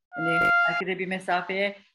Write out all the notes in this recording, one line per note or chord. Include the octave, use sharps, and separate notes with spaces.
F5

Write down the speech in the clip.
Hani belki de bir mesafeye